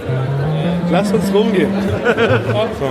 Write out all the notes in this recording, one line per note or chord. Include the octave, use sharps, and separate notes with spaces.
C3
C#3
D#3
F3
F3
G#3
G3
F3
G3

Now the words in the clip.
Lass uns rumgehen.